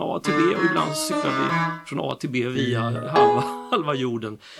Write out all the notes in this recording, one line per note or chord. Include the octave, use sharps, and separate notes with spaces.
D3
F#3
D#4
D4
C3
E3
A#2 A6
D#5
B3 G#4 B4